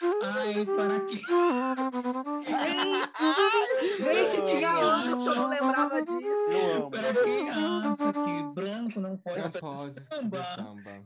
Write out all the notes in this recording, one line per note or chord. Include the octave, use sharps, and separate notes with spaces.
F4
G#4
C5
C5
G#4
G#4
G4
F4
B3
C4
C4
B3
B3
C4
D4
D#4
D4
D#4
G4
G#4
C5
C5
B4
G#4
F4
D4
B3
B3
C4
C4
D4
D#4
F4
G#4
C5
B4
G#4
D4
D#4
F4
D4
D4
D4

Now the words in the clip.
ai, para que Gente, Eu tinha amo. anos que eu não lembrava disso. Eu amo. para gente. quem acha que branco não pode Não fazer pode fazer samba, samba.